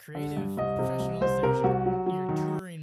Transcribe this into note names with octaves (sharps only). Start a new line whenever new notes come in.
D3
G2
C2 D#5
C3
C2
C2 C5
C3 A#4
C2 F#4
F#3
F#3
D#3